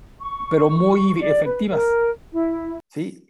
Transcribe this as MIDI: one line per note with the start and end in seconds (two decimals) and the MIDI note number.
0.20 1.19 85
1.21 1.40 74
1.43 1.60 71
1.70 2.09 70
2.31 2.76 64